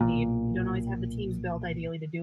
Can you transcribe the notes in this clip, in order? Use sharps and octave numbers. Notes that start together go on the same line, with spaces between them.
B1 A#2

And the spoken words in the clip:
you need. You don't always have the teams built ideally to do